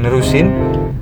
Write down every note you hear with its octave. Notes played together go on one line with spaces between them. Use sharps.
A#1 G#2 C3 G#3
D#3 F4 A4